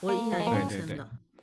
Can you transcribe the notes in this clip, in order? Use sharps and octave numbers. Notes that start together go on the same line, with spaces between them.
A#3
F3
G#3
A#3
C#4